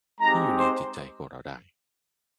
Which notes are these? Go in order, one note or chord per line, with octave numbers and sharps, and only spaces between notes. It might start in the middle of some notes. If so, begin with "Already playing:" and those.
G#3 C4 D#4 G4 A#5
C5